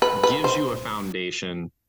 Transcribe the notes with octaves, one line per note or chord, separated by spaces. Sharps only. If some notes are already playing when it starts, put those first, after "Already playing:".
B4
B4
C5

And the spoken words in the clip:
gives you a foundation